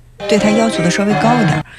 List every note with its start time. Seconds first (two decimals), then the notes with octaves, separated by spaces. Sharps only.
0.20 G3
0.37 C#3 C4 E4
0.72 D#4 G4
1.10 D3 F#3 C#4
1.24 D3 D#3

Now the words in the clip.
对他要求的稍微高一点儿。